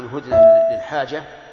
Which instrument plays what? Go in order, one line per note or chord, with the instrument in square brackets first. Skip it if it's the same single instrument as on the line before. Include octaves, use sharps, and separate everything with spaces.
[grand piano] E5